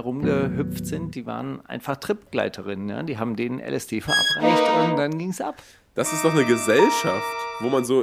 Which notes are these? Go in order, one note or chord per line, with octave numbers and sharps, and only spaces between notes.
D#2 A2 F#3 B3
G#6
A#3 D#4 B4
D#4 E5 D6
A#4 A#5